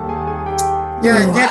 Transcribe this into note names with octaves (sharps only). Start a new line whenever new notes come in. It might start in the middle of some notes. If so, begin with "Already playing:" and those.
Already playing: D#2 D#3 G3 A4 A5
G#4 G#5
G#4 G#5
G4 G5
E2 B2 G#3 C4